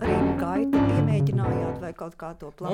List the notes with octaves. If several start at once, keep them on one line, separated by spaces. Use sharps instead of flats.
F1 F2 D3 F#3 A3
C#4
C#4
C#4
G#1 G#2 F3 G#3 C#4 D4
D3
D3
C#3
B2
F1 F2 A2 D3 F3 B3